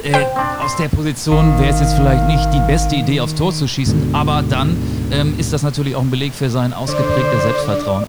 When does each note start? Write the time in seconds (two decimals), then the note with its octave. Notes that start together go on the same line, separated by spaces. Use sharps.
0.14 C5 G5
0.36 C4 D4
0.61 C6
1.32 G#1 D#3 F5
3.86 D2 G#2 B2 D3
6.88 D3 C5 D5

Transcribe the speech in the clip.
äh, aus der Position wäre es jetzt vielleicht nicht die beste Idee, aufs Tor zu schießen, aber dann ähm, ist das natürlich auch ein Beleg für sein ausgeprägtes Selbstvertrauen.